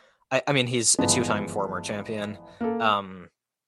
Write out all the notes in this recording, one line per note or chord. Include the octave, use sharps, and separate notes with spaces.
G1 E3 F3 G#3 B3 A5
A#3 A4